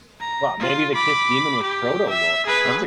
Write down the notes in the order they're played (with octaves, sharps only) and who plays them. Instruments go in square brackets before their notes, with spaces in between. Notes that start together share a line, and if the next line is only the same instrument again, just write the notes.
[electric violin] A#5
F4
B5 D6
G4
E5
G#4 B4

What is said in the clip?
Well, maybe the Kiss Demon was proto lore. That's Ah.